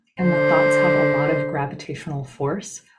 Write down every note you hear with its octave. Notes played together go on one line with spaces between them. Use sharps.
D3 C5